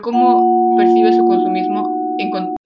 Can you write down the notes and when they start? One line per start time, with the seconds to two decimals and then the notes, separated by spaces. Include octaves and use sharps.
0.13 A#3 F4 F#5
0.71 A#3 F4
1.31 B3 D#4 F#4